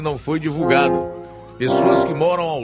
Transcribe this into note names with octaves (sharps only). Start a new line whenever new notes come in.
F3 C4 F4 G#4
C3 G3 C#4 F4 A#4